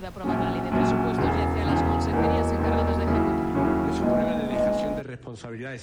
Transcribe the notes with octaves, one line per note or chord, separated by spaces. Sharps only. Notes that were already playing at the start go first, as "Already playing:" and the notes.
A#1 A#2 F#3 C#4
A#1 A#2 F#3 C#4
E1 E2 C#3
E1 E2 C#3
E1 E2 B2 A#3
E1 E2 B2 A#3
D#2 C#3 F#3 C#4 E4
D#2 C#3 F#3 C#4 E4
A#1 A#2 G#3 B3 D#4
A#1 A#2 G#3 B3 D#4